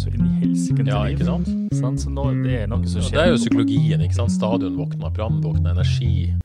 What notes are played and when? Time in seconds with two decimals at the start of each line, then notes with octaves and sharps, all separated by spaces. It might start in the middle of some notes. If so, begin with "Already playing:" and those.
Already playing: F#1
0.20 F3
0.44 C4
0.70 C#3
0.95 C#2
1.21 F3
1.47 G#3
1.71 C#3
1.97 C#2
2.24 C3
2.49 F1
2.74 F2
2.99 F1
3.25 A#3
3.51 C#4
3.77 D#3
4.02 F#2
4.28 F#3
4.52 C#4
4.77 D#3
5.04 F2
5.29 D#3
5.54 F2
5.80 C3
6.05 F2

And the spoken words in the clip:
så inn i helsike til Ja, liv. ikke sant? Sant? Så nå, det er noe som skjer. det er jo psykologien. ikke sant? Stadion våkner, Brann våkner, energi.